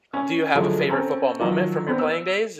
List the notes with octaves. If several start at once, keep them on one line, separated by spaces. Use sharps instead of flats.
C#4
A2 D3 F3 F#3 G#3 F4
C4 C#4 A4 A#5
D#3 F3 F#3
B3 C4 D4
E6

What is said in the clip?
Of. Do you have a favorite football moment from your playing days?